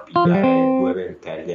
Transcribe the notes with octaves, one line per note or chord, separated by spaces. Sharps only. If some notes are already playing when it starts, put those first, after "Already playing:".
F4
F3
G3
C4